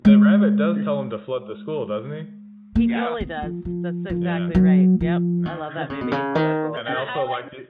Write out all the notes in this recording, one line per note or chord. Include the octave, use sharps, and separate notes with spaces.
G#3
A#3
B3
F3
F3
F3
F#3
F3
D#3
C#3
B2
C#3
D#3